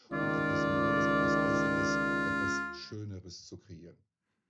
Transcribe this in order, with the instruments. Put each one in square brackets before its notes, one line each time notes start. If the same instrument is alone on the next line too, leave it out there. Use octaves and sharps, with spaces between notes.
[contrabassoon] C#2 [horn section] D#3 D5 [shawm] F4